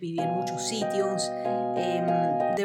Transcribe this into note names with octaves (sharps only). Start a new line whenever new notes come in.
B2 G3 F5 G#5
D#5 G5
B2 G#3 F5 G#5
D#5 G5
F5 G#5
D#5 G5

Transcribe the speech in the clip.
viví en muchos sitios. Em, de